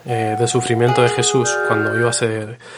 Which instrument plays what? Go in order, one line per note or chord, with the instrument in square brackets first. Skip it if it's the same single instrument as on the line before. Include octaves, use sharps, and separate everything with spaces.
[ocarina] F#5
[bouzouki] G#4 F#5 [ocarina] A#4
[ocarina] F#4 [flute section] D5 F6 G6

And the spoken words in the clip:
del sufrimiento de Jesús cuando iba a ser